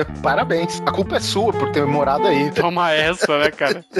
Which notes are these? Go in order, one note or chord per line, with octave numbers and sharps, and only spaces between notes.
D2
E3 A4
E3
F3 A4
F3
F#2
A3
G#2
F3
G#2 G#4
F3
B3 A4
F#3
B3 A4
F#3